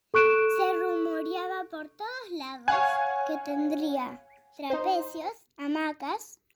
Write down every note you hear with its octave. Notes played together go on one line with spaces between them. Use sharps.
A4 C#6 F#6 D7 E7
C#5 F5 F#5 G#5
D#4 C5